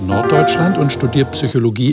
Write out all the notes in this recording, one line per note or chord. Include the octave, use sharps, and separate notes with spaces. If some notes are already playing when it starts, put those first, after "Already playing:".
Already playing: F3
A#2 F4
G4
F4
C2
F1
D#3